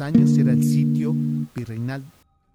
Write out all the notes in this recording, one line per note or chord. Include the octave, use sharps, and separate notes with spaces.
D3 A#3